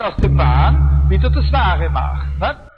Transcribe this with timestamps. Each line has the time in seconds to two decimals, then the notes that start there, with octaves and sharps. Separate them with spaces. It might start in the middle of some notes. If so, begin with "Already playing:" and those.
0.18 C#2 D3